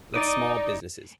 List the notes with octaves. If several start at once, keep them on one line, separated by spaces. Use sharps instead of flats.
D#4 D5 D6 D#6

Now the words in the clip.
That's small businesses.